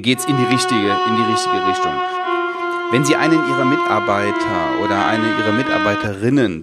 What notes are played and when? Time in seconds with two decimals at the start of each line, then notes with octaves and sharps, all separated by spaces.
0.18 F#4
0.87 F#4
2.24 F4
2.59 F4
4.29 E4
4.98 D#4
5.67 D#4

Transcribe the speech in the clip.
geht's in die richtige, in die richtige Richtung. Wenn Sie einen Ihrer Mitarbeiter oder eine Ihrer Mitarbeiterinnen